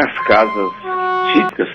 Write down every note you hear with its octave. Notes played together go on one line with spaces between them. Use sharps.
C6
F#4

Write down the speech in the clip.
as casas típicas